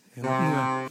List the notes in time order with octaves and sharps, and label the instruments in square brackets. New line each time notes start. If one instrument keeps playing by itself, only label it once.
[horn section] C3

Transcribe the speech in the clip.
Nur.